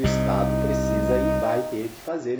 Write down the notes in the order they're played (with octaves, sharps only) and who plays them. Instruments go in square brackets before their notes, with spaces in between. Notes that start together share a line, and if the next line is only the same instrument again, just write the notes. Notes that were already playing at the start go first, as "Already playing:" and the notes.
[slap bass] C2 C3 [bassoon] D#4